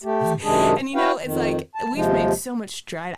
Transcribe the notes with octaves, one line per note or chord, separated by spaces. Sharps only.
A3 G4
F#2 C3 D#3 G#3 D4 G#4
E4 F#4 B4 F5 G5
F2 D#3
A5
D#2 C3 F3 G#3